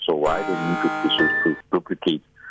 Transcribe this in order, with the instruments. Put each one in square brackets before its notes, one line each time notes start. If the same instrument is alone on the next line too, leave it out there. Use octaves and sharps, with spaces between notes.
[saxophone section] D#3 G#3
[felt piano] A6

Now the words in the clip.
So why they need to, to duplicate